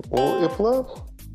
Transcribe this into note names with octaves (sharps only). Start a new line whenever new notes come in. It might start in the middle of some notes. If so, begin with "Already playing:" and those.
C4